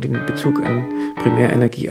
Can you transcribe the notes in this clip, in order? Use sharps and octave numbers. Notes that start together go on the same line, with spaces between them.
D3 C#4 D#5 G6
D4
B4 D#5 E5 G5 D#6
D4 G#4
F3 D4 G4 A4 A#4
A#3 C4 D#4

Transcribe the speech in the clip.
den Bezug an Primärenergie